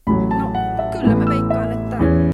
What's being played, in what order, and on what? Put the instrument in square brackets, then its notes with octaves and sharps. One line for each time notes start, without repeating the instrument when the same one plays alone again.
[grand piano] A1 A2 F#3 B5
A5
F#5
E5
A1 A2 E3 B3
E6
E5
E2 E3 C#4